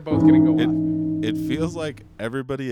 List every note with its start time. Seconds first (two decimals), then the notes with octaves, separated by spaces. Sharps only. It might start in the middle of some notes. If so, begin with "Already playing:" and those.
0.11 G#2 E3 C#4 D#4